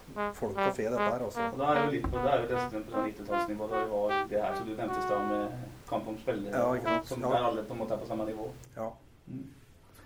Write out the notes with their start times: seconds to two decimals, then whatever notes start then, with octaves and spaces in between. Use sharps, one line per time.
0.17 G#3
0.57 G3
0.96 G#3
1.35 A#3
1.74 A#3
2.14 B3
2.54 B3
2.92 C4
3.31 F4
3.71 F#4
4.09 G4
4.50 G4
4.88 F#4
6.86 E4